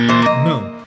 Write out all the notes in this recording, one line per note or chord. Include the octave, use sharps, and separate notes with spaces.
E3 C5
A#3 D#5